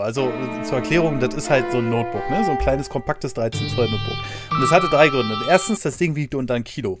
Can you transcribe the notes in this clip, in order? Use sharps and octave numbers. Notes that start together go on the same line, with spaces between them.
A3 D#4
F4 B4
G4
G#2 D3 G4
D#3 G4 D6 E6